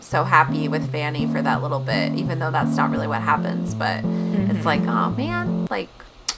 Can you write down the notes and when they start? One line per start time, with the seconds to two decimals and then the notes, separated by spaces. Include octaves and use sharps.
0.12 C3
0.48 D#3 A#3 C#4
0.83 C3
1.19 D#3 A#3 C#4
1.55 C3
1.91 D#3 A#3 C#4
2.26 C3
2.61 D#3 A#3 C#4
2.97 A2
3.33 F3 A3
3.68 A2
4.04 F3 A3
4.39 A2
4.75 F3 A3
5.11 A2
5.46 F3 A3